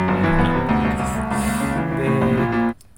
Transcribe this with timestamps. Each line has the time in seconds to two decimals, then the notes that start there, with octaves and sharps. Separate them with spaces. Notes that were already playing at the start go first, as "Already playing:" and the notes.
Already playing: F#2
0.08 G1
0.23 E3
0.39 B3
0.54 C3
0.69 D2
0.84 C2
0.99 C2
1.15 A3
1.31 C#2
1.45 D#2
1.60 C#3
1.76 E3
1.91 E3
2.07 A2
2.21 A#1
2.37 A#2
2.52 A#2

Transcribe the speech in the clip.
ことになるわけです。で、